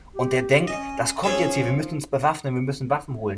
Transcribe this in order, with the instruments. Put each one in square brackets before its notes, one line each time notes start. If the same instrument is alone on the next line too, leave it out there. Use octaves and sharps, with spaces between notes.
[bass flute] G4
[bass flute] C#4 [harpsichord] D#5
[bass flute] F3 [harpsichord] C#4 G#4 A4